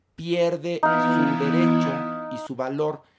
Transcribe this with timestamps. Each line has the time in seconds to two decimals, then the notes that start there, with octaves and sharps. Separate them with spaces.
0.83 E3 B3 D#4 E4 F5